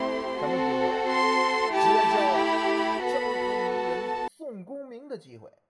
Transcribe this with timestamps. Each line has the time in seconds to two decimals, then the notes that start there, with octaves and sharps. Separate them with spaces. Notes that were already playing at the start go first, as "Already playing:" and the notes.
Already playing: A3 C4 E4 G4 C6
0.40 C4 F#4 A4
1.07 C6
1.72 A3 E4 G4 A5
2.38 B5
3.05 B3 F#4 A4 B5
3.71 A5